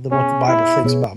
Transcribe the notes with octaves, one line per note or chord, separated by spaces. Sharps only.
B2 B3 C#4 G#4 C#5
E4
B2 B3 G#4 C#5